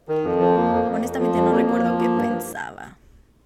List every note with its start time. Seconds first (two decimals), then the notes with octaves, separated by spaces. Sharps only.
0.09 D#3
0.24 F2
0.40 F3
0.57 A#3
0.72 F2
0.87 F2
1.03 F2
1.19 F3
1.35 F2
1.51 A#3
1.66 A#3
1.83 F3
1.98 A#3
2.15 G2